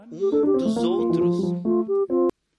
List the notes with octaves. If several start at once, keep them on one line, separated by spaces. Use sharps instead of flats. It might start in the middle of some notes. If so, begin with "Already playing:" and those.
G4
D4 A4
D4
G4
C4
A3
A#3 F4
A#3
E3
F3
G3
F3
A3 F4
G4
C4 F4